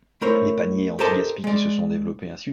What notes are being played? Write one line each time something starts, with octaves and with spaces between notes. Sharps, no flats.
A3 E4 A#4 C5 C#5
G4 A4 A#4 C5 D#5 A5
G#3 D5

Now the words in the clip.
les paniers anti-gaspi qui se sont développés ainsi.